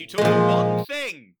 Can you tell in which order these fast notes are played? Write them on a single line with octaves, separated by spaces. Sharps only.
G#3 A#2 F3